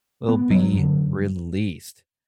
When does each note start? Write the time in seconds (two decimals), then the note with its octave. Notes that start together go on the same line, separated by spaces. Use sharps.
0.29 B3
0.51 F#3
0.73 F#2 D3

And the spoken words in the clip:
will be released.